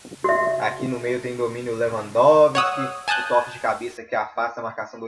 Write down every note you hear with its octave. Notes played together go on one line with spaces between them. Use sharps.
F#4 E5
C#5 F#5 D#6 E6
G#5 A5 D#6 F#6 G6